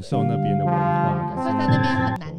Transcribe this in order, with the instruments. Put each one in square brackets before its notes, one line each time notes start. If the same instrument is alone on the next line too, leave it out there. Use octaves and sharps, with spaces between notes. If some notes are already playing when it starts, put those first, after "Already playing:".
[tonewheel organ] D3 G3 [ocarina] F5
[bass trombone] F3
[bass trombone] C4 [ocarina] A5
[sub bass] A2 [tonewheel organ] G#6 A6